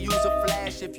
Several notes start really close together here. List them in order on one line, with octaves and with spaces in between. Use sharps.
D#6 D#5 E5